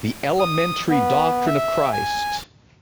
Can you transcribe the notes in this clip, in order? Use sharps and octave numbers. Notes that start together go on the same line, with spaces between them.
D#6
B3
E5
G#5